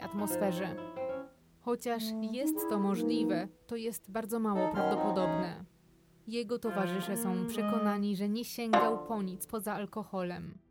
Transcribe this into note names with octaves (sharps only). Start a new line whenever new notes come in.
E4
D#4
F3
C4
C#5
E4
C4
C#4
A3
D#4
G3 D4 E4 G#4
A#2 E3 A#3 D#4
D#4 A4
B2 D#3 B3 C#4 C6 F6
F3 F#3 C4 D#4
D2 C#4 D#4 G#4
F3 F4
A#3
G#3 D#5
D3 F3 F4